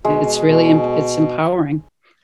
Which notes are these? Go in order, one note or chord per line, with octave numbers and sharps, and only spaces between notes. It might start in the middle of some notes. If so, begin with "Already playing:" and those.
B2 G#3
B2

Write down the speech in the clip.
It's really it's empowering.